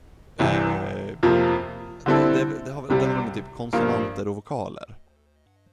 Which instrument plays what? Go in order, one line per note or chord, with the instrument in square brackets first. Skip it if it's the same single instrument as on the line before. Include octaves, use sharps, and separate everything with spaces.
[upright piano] C2 C3 E3
F2 C3 F3 A#3 F4
D3 G3 C4 E4 A4
C2 C3 G3
G2 F3 A#3 F4